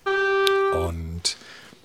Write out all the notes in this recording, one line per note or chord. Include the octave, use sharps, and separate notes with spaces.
G4